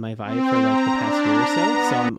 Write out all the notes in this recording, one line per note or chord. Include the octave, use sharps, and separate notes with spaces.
C4
A#5
D4
A#5
B3